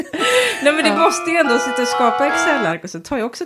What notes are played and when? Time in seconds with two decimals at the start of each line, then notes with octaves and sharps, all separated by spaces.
0.19 G4 E5 A5
0.58 F4
0.96 E5 F5 D6 D7 D#7
1.44 B4 G#5 F6 F#6
1.91 F#5 G#5 C#6 E6
2.29 E4 A#4 D5 D#5 F5 G#6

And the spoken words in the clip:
Nej, men det måste ju ändå sitta och skapa Excel-ark och så tar ju också